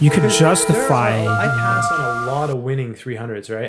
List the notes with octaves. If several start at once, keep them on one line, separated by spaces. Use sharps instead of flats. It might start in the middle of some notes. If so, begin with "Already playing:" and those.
E4 A4 A#4 G5
F5 D6 F6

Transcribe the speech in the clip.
You could Because justify- there are- I pass on a lot of winning 300s, right?